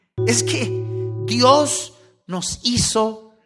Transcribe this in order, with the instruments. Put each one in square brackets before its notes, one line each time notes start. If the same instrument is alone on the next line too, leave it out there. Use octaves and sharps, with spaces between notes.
[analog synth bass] A2 [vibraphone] F#4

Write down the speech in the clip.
es que Dios nos hizo